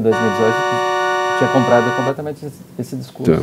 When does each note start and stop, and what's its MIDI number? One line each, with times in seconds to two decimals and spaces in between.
0.11 2.08 66
0.11 2.08 74
0.11 2.08 82
0.11 2.08 90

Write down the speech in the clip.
em 2018, tinha comprado completamente esse, esse discurso tá.